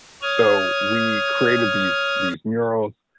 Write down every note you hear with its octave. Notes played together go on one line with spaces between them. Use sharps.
C#5 D#6 F6 G#6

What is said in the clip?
so we created these these murals.